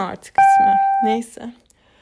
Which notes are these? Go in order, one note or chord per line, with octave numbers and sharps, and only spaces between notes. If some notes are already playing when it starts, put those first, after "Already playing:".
G5